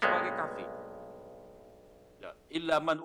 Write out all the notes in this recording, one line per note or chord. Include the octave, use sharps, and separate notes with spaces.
B1 G2 G#3 A#3 B3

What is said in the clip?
sebagai kafir. Ya, illa man